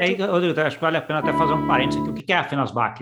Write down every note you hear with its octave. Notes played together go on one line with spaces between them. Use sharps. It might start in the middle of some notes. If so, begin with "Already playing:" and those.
D2 E4 B5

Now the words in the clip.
E, aí, Rodrigo, acho que vale a pena até fazer um parênteses aqui. O que é a Fenasbac?